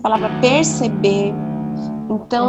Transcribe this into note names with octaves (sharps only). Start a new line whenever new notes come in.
D2 D#3 F#3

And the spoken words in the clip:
palavra, perceber. Então,